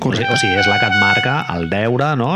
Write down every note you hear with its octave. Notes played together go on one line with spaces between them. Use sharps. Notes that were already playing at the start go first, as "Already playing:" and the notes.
G5
F#5
F#5